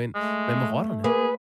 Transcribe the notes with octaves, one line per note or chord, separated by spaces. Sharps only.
G#3 A3
A#3 G#4 B4